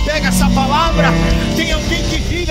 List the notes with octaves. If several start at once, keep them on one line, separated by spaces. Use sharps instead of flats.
A#2 F#3
E3
A#2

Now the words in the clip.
pega essa palavra? Tem alguém que vive